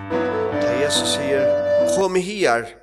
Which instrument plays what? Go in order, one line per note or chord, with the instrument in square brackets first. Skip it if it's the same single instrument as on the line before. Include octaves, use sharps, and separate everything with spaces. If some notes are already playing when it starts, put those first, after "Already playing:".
Already playing: [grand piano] G2
[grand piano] F#3 B3 E4 [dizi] B4
[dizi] A4
C#5
[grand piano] G2 [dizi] D5
[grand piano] F#3 B3 E4
[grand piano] G2 [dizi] D5
[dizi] D5
[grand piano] F#3 B3 E4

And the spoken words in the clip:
ta Jesus sier, Kom hier